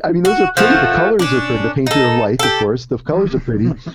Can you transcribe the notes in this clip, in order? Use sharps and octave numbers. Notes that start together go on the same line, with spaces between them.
F#4
F3 A3 F#4
C#4 D4
D#4 A4
G4 A4